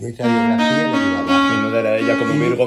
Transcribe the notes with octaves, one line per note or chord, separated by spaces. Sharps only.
A#3
D#4
C#4
C#4
C#4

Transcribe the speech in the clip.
radiografía de arriba abajo. Menuda era ella como Y- Virgo